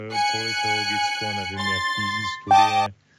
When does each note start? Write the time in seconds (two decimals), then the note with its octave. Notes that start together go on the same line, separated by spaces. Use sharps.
0.14 G#5 F#6 C#7
1.58 C6 A6
2.51 D#5 G5 A5 D6